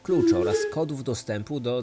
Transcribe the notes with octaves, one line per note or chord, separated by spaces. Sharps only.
F4
E4
F4
A4
G#4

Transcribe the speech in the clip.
kluczy oraz kodów dostępu do